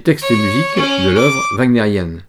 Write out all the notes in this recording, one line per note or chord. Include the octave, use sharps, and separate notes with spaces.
C#5
C#4
D6